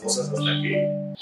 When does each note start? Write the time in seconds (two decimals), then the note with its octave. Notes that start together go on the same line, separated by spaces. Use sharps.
0.02 G3
0.19 D3
0.37 D3 D4
0.55 G3
0.72 G3 D5
0.90 G3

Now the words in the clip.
cosas hasta que